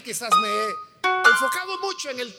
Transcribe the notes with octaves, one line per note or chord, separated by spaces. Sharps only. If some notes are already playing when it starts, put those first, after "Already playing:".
D#6
F#4
C6 D6 F6 F#6